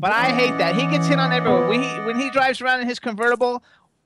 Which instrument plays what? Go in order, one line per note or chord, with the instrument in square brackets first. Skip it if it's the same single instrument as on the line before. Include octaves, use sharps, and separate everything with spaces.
[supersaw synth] E3 C#4 [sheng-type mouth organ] D5 D#5 F#5
[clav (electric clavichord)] B3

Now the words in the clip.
But I hate that. He gets hit on everywhere. When he when he drives around in his convertible,